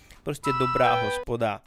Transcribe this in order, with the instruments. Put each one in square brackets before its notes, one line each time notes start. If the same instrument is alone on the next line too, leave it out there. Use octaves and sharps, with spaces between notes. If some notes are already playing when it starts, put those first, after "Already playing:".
[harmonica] B5 [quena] E6
[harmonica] B3 B4 [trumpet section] G5